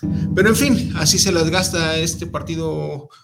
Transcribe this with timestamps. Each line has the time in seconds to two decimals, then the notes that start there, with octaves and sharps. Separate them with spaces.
0.03 A#1 E2 G2 D#3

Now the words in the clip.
Pero en fin, así se las gasta este partido